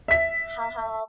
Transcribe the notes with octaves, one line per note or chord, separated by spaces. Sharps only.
E5 B6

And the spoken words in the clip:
hal-hal